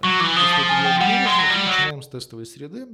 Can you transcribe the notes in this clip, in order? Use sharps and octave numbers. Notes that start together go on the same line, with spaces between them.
F#3 C#6
E3 D6
F3 D#6
A5
G#5
G5
G3 F#5
G#3
F#3
G3
F#3